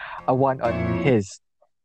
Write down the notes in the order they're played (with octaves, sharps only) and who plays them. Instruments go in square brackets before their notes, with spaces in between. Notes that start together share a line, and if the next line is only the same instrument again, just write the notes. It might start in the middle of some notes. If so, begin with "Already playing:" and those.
[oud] F2
[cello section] F2 C#5 [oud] A#2 E4 F4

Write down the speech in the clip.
a one on his.